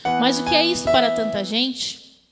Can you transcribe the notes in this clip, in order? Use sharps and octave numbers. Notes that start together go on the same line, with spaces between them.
E3 B3 F#5
G#5
E5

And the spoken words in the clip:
Mas o que é isso para tanta gente?